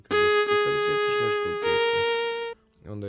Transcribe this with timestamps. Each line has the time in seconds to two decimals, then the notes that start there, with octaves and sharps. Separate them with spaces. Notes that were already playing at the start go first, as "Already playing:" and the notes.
0.10 G#4
0.48 G#4
1.64 A#4